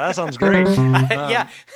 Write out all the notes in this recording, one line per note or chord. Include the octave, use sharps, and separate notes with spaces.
G3
F#3
G3
C3